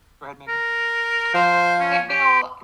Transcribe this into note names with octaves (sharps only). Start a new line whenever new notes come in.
A#4
F3 C5
C#4
G4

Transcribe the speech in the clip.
Go ahead, Megan. Hey, Bill,